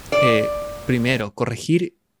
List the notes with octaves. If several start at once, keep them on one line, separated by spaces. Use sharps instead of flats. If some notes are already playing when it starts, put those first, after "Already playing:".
D5